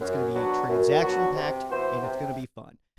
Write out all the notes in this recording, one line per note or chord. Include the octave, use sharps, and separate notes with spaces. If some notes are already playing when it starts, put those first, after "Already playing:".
F#2
F#3 B3 D4 F#4
F#2
F#3 B3 D4 F#4
C3
E3 B3 F#4 C5
C3